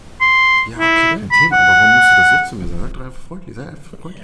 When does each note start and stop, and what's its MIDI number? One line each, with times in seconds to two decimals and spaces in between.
0.21 0.62 84
0.78 1.12 64
1.31 1.46 83
1.53 2.46 78